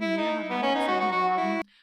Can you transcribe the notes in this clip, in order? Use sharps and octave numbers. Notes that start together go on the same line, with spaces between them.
E4
D#4
B3
C#4
D#4
F#4
F#4
F#4
E4